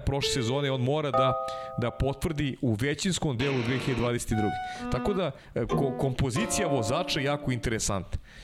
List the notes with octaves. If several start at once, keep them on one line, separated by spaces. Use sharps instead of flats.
A4
C5 E5 G5 D#6
B2 D#3
F#5
B3
D#2 B3 F4 G4
F3 F#3 D4 F4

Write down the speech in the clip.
prošle sezone, on mora da, da potvrdi u većinskom delu 2022. Tako da, e, ko, kompozicija vozača jako interesantna.